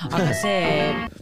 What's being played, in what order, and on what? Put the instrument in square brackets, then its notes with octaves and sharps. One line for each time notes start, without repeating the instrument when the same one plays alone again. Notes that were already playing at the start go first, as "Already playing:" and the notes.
[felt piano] B2
[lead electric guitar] B3
[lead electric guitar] E5 [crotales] A#6
[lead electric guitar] F5 [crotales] C#6 G7
[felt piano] B1 F3 G3 [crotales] C#7
[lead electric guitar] A#3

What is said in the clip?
aga see,